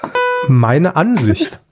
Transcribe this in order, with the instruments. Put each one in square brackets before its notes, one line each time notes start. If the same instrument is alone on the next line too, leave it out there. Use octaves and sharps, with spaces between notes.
[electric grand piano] B4